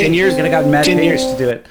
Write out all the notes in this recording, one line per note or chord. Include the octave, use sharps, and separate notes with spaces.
C4
D4
C4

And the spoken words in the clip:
Ten years. Could have gotten Matt Page years- to do it.